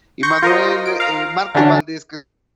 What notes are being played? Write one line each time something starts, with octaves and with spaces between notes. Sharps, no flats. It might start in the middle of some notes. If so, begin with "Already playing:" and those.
C6 C#6 G6 A#6 C#7
F4 A#4 C5 D#5
D7
F5 A#5
D3 E3 F#3 C#4 D4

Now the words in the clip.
Y Manuel, eh, Marcos Valdés, que